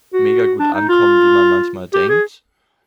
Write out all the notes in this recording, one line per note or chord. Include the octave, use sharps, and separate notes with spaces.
F#4
D4
D#4
F4
G4
G#4